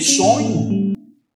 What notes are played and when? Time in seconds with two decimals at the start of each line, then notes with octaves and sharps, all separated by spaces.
0.08 C#4
0.23 A2
0.39 A3
0.55 A3
0.70 G3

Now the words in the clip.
sonho.